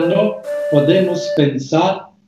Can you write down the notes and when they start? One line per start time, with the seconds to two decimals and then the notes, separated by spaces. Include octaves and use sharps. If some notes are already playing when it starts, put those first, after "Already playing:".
Already playing: C5
0.45 D5